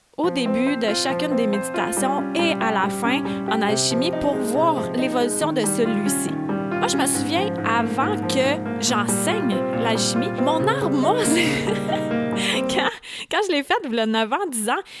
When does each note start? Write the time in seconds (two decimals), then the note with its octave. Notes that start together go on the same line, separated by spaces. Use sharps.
0.24 F3
0.46 C4
0.67 C5
0.88 F4
1.10 F3
1.31 C4
1.53 C5
1.74 F4
1.97 G3
2.18 C#4
2.39 G3
2.61 G4
2.83 G3
3.05 C#4
3.25 G3
3.48 G4
3.68 C3
3.91 F3
4.13 D#4
4.33 G#3
4.55 C3
4.77 F3
4.99 D#4
5.21 G#3
5.41 D#3
5.64 G3
5.85 F4
6.06 C#4
6.27 D#3
6.49 G3
6.71 F4
6.93 C#4
7.14 G#2
7.36 F3
7.58 G#2
7.79 A#3
8.01 G#2
8.22 F3
8.44 G#2
8.66 A#3
8.87 A#2
9.08 G3
9.30 F4
9.52 C4
9.73 A#2
9.95 G3
10.16 F4
10.38 C4
10.60 C#3
10.82 G3
11.03 D#4
11.24 A#3
11.45 C#3
11.67 G3
11.88 D#4
12.11 A#3
12.32 G3
12.54 C4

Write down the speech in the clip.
au début de chacune des méditations et à la fin en alchimie pour voir l'évolution de celui-ci. Moi, je me souviens, avant que j'enseigne l'alchimie, mon arbre, moi, quand, je l'ai fait, il y a 9 ans, 10 ans,